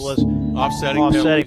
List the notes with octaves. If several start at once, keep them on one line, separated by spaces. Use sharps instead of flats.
D2
A5
D#4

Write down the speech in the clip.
it was offsetting offsetting